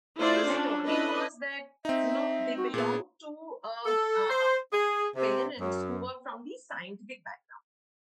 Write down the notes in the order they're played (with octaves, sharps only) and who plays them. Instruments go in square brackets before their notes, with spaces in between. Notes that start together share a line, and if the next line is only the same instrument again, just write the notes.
[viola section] A3 E4 F4 C5 D5
C#4 D4
C#4 D4 E4 A4 B4 D#5
[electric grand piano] C4 D#4 [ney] E5
[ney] F#4
[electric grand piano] A#2 B3 [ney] G#4
[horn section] A4
C5
G#4
C3
F#2